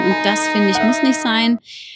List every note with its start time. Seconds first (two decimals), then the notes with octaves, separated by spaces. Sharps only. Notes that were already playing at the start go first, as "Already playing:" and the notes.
Already playing: D#4 A#5 B5
0.11 G#5
0.75 F#5
0.80 E5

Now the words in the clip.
Und das, finde ich, muss nicht sein.